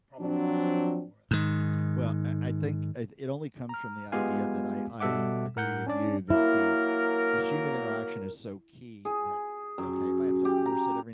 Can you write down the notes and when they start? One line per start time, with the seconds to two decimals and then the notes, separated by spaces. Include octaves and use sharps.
0.20 F3 F#3 C4 D4
1.31 G#2 D#3
3.69 A#5 F6
4.12 G#3 B3 F4 G4 F5 G#5
5.00 B2 G3 A4 E5 F#5 D6
5.56 A2 A#4 F#5 G6
5.86 C#4 D4 D5
6.30 F#3 A#3 E4 A#4
9.05 G#4
9.78 F#2
10.45 G4
10.66 A#5